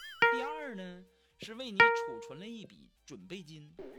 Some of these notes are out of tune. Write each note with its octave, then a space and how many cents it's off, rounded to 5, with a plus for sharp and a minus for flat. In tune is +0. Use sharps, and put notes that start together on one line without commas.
A#4 +0
A#4 -5